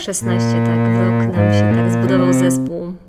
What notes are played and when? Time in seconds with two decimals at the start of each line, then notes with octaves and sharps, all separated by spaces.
0.23 A#2
1.34 G#2
1.70 A#2
2.07 C3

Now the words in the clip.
16, tak. W rok nam się tak zbudował tak. zespół.